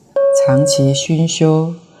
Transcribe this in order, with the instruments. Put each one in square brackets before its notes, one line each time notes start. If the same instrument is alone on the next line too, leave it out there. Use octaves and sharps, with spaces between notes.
[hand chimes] C#5